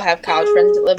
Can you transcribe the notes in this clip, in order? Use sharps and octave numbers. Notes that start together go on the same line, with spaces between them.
G#4